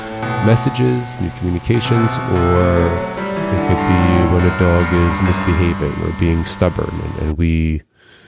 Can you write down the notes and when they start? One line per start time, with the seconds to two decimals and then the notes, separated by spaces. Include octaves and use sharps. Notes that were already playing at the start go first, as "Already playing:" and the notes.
Already playing: A2
0.22 B2
1.74 B2
1.85 C3
1.96 B2
2.35 C3
2.55 A3
2.76 F#3
2.97 F#3
3.17 G3
3.37 E3
3.58 D3
3.78 G2
3.98 A2
4.39 F#2
4.59 G2
4.80 G2
4.94 G2
5.10 G2
5.25 F#2
5.40 G2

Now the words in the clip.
messages, new communications, or it could be when a dog is misbehaving or being stubborn, and, and we